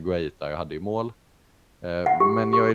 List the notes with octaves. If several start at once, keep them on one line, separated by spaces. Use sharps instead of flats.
F#5
G4
G4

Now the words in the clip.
Guaita jag hade i mål. Ehm, men jag är